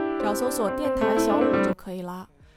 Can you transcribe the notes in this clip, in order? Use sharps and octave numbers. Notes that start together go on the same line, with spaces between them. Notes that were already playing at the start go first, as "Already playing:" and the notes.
Already playing: D4 E4 G4
C4
D4
C4
C4
A3
E4
D4
C4
G3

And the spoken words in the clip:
只要搜索“电台小五”就可以啦。